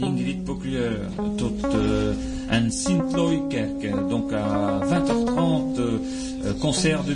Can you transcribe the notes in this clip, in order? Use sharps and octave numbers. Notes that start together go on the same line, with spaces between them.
G3
F#3
G#3
C#4
C4
C#4
C4
C#4
C4
C#4
C#4
D4
C#4
C#4
C#4
A#3
B3
C4
F#3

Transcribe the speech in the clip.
Ingrid Pocleur tot euh, un Sint-Looikerk. Donc à 20h30, euh, euh, concert de